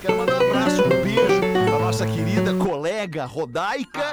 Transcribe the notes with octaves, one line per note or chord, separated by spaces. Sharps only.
F#3 A4
C3 C5
B4
F#3
C4
F#3 D4
B4
C3
C5
C3
B4
F#3
G4
F#3 A4
F#4
A2
A4
A2
A2
A2
F#3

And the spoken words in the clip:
Quero mandar um abraço, um beijo pra nossa querida colega Rodaica.